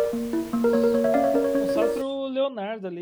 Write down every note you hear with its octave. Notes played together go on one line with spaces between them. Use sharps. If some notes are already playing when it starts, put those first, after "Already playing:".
Already playing: A#4 D5
A#3
E4
A#3
A#4
A#3 C#5
A#4
A#3 C#5
C#5 E5
C#4 D5 F5
C#5 E5
C#4 A#4 D5
C#5
C#4 C#5
C#5
E4
A#4 D5